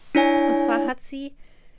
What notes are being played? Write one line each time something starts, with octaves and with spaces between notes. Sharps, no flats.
D4 E4 C#5 G#5